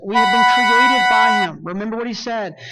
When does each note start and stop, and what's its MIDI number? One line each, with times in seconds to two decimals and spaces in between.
0.15 1.44 78
0.15 1.44 83